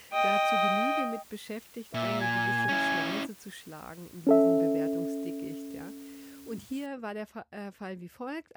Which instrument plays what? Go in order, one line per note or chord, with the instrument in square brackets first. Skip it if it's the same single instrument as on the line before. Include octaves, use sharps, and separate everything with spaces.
[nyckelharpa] D#5 G5
[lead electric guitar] A#2 [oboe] E5
[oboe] G#5
[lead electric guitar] C#4 E4
[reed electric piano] C#4 A4 E5